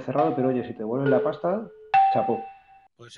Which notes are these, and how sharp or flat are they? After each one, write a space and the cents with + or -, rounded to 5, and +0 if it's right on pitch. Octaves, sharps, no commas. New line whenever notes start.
F#5 -30
A4 -30
G5 -10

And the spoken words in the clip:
cerrado, pero oye, si te devuelven la pasta, chapó. Pues